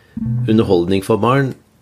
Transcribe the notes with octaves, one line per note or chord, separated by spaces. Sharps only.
B2 A3 A#3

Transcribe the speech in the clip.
underholdning for barn,